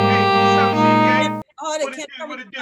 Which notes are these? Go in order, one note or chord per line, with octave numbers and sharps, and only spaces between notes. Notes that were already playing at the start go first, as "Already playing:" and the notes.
Already playing: G#2 G3 A#3 G4
G#2 G3 A#3
A#2 G#3 D#4